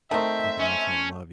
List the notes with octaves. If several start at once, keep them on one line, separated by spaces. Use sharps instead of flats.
D#3 A3 C4 E5
C#4